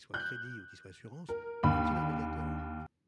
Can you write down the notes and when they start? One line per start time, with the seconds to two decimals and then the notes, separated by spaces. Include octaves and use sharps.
0.14 F#6 G6
1.29 A#4
1.63 D#2 D4 B5